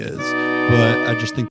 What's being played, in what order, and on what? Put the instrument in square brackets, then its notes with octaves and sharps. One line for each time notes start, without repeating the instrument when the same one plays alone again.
[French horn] B2 [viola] D#4 [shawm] D5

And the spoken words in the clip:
is, but I just think